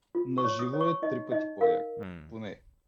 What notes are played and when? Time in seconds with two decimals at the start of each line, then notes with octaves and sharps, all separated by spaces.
0.15 F4
0.38 C#6
0.44 C#5
0.59 D#6
0.73 C#5
0.81 C#6
1.02 D#4 D#5
1.32 D#4 D#5
1.61 A#4 F5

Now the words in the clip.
На живо е три пъти по-яко, М, поне.